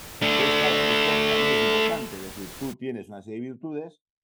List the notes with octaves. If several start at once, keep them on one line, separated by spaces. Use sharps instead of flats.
A3 D4